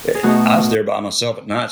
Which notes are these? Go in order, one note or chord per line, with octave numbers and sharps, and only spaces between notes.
G#4
B2 A3 D#4 F#4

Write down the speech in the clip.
I was there by myself at night.